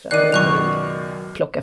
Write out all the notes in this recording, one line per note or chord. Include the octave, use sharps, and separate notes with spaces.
D#3 D5 F#6 C7 D#7
C#2 F#2 B2 C#6 F#6 F7